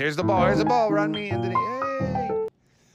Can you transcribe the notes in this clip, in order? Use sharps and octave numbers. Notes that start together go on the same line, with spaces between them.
A2
D2
D#3
G#5
D#3
G7
A#2
C6
D#6
D#1
G5
A4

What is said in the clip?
Here's the ball. Here's the ball. Run me into the. Hey.